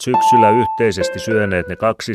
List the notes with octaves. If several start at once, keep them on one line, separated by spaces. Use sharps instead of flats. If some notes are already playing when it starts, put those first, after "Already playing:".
A5
C5
B4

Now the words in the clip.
syksyllä yhteisesti syöneet ne kaksi